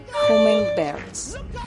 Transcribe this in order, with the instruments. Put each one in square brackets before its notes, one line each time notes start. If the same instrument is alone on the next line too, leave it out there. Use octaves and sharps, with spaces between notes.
[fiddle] D5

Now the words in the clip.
Hummingbirds.